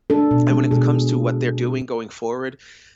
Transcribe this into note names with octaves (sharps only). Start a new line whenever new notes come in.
D4 A4
B2
G#3
B2 G#4